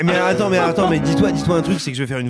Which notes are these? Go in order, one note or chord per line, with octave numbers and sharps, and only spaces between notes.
B3 E4
B2
B3
E4
C#2
C#3 E3 C#4
C#2
C#3 E3 C#4